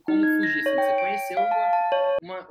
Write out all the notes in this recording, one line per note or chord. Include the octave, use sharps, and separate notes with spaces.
D#4
G#6
A#6
C#5
G5
D7
F5
A5
A5
C#5